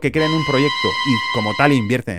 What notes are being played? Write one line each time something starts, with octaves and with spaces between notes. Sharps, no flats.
B5 C6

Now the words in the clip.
que creen un proyecto y como tal invierten